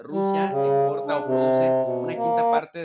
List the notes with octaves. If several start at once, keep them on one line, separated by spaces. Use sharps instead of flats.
G3
C#3
D4
C3
B2
A#3